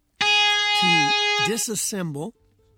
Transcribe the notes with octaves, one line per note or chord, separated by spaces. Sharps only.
G#4